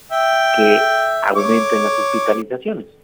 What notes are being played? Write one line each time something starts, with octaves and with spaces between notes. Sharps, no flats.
E5 G5
C#5 D6